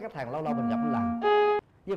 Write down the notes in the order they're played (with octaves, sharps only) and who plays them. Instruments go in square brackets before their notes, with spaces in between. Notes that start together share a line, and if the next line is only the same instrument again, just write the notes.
[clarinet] A#3
[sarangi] G#4